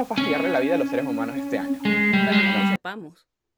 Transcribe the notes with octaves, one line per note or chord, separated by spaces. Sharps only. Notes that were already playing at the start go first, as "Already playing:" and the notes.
C#4
G#3
G3
G#3
G3